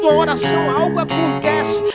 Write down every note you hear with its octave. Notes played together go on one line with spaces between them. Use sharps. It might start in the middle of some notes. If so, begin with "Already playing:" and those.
Already playing: G#4
E2
C#3 F#3
C#2
C#3 F#3
A2 G#4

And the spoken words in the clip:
de uma oração, algo acontece,